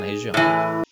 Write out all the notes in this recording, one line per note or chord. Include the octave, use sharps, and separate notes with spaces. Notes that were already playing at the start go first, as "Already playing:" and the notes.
Already playing: G#4
A2 E3